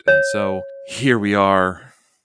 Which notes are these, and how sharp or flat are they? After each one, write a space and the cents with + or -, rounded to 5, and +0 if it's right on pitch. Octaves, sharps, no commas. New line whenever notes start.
C#5 -15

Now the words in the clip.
And so here we are